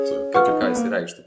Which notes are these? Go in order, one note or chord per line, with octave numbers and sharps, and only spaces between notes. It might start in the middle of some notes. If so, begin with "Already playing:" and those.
Already playing: C#4 G#4 C#5
F4 B4 F#5 C#6 F6
D#4
B3
A#3